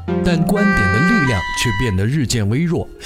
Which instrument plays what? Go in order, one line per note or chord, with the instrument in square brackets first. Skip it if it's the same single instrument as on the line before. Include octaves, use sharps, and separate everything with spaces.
[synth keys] F3 G3
[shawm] G4
[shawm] B5 [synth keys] G6 A6 C7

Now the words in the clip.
但观点的力量却变得日渐微弱，